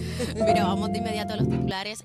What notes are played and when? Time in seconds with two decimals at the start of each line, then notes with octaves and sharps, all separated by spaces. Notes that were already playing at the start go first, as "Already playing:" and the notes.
Already playing: E2 B2 A3
0.40 E5
0.48 G2 F3 A3 F5
1.39 D2 C3 F3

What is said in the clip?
Mira, vamos de inmediato a los titulares.